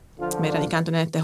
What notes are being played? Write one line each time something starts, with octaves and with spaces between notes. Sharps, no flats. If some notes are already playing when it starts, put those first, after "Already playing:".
D3 F3 F4
D4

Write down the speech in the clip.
meidän ikääntyneiden